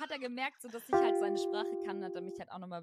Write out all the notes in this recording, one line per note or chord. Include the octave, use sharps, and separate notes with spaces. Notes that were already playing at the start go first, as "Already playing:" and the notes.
F4 G4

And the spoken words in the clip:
hat er gemerkt, so dass ich halt seine Sprache kann, hat er mich halt auch nochmal